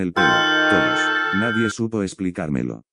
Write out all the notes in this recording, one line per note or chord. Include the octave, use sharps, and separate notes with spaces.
D#3 F4 A4 G5 C6 F6 G6 C#7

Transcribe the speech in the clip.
el pelo, todos. Nadie supo explicármelo.